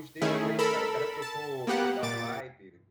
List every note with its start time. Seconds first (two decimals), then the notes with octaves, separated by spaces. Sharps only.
0.22 D#3 A3 C#4 E4 G#4
0.59 A4 A#4 B5 E6
1.22 A5
1.67 A#3 B3 G4 F#5
2.03 A#2 D6 A6